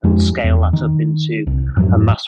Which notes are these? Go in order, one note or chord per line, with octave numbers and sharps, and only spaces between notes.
F2 G#3
E2
D#3
C2
F2 G#2 F#3